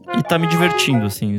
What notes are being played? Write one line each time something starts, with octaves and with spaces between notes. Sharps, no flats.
F4 C5
D#5 G#5 C#6
G#4 A#4
F5 A#5 C#6
F#4
C5 F5 A#5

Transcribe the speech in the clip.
e tá me divertindo, assim.